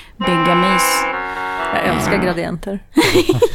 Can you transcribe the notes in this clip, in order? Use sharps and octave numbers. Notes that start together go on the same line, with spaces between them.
E3 C4
E3
E3
F#2
F#2
F#2
E3
F#2
E2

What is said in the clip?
bygga mys. Jag älskar Eh. gradienter.